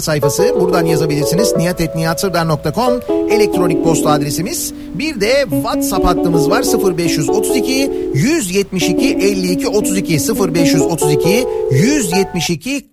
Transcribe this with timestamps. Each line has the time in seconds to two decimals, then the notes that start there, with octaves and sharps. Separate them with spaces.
0.23 A4 C#5
0.39 G#4 B4
0.56 F#4 A4
0.72 E4 G#4
0.89 F#4 A4
1.21 A4 C#5
1.38 B4 D5
1.55 C#5 E5
2.87 B4 D5
3.09 E4 G#4
3.31 E4 G#4
3.54 D4 F#4
3.70 C#4 E4
3.81 E4
3.86 B3 D4
4.03 B3 D4
5.52 C#4
5.74 C#4
5.96 D4 F#4
6.17 D4 F#4
6.33 E4 G#4
6.50 G#4 B4
6.67 F#4 A4
6.83 D4 F#4
7.05 C#4 E4
7.28 F#4 A4
7.49 E4 G#4
8.81 D4 F#4
8.98 C#4 E4
9.15 C#4
9.48 C#4
9.81 B3 D4
10.14 C#4
10.36 B3
10.58 C#4
10.74 F#4
10.80 E4 G#4
11.01 F#4 A4
11.24 G#4 B4
12.12 F#5 A5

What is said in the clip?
sayfası. Buradan yazabilirsiniz. niyatetniyatsırdar.com elektronik posta adresimiz. Bir de WhatsApp hattımız var 0532 172 52 32 0532 172